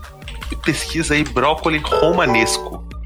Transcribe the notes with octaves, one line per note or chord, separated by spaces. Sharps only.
G#4 A4 B4 E6
F#4 A4 D5 G5 B5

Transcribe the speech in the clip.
pesquisa aí brócolis romanesco.